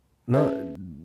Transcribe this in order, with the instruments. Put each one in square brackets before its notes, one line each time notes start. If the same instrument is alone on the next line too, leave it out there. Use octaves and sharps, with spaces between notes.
[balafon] C#4 G#4 B4 E5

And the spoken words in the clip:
ne,